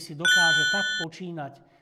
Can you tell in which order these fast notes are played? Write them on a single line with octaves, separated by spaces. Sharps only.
F#6 G7 A6